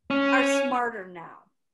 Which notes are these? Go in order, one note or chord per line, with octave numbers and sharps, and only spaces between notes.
C#4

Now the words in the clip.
are smarter now.